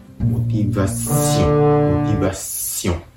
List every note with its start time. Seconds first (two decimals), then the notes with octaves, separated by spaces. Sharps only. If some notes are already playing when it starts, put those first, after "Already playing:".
0.20 A#1 A#2
1.08 D3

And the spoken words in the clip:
モチバシオン、モチバシオン